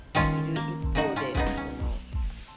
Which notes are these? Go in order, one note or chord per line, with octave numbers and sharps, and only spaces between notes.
D#3 C#4 F4
A#3
C#3 D#4 F#4
C#4 F4
C#3 B3 D#4
C#4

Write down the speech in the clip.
る一方でその